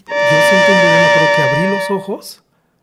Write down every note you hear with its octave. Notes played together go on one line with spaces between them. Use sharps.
D5 A#5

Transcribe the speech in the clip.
yo siento un bebé, me acuerdo que abrí los ojos